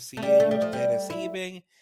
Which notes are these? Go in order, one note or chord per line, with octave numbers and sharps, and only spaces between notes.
A3
G3
A3
G3
F3
G3
E4